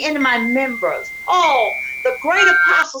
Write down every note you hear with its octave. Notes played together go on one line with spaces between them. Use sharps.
C7
C#7 D7
F6 G6 C#7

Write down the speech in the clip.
in my members. Paul, the great apostle